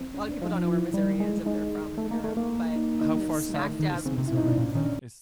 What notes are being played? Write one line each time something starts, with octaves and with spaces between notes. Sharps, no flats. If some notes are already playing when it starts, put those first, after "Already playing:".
C4
C#4
D4
F3 D#4
E4
G3
G#3
G#3 D#4
A3
A#3
A3
A#3
D#4
D#4
A3
D#3
D#3
D3
C#3 C4
C3
B2 E4
D#4
B2 D4
A#2 C#4
D#3 C#4
D4